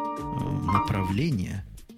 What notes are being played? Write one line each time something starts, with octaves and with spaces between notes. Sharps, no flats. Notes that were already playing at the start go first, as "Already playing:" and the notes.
Already playing: A3 D4 A#5 D6
D3
D3
C6
D#3 A#5 D6